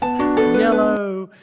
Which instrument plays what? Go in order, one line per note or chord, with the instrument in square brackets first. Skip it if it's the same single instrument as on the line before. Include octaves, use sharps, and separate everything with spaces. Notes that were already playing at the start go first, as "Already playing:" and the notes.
[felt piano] B3 [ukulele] A5
[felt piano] D4 [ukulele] F#4
[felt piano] B3 [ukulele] A4
[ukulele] B4
B4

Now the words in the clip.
yellow